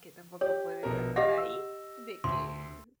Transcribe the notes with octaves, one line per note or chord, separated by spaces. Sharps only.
G4 C#5
A#1 B2 A#4
G4 D#5 F5 F#5 D6 A#6
E6
D2 C6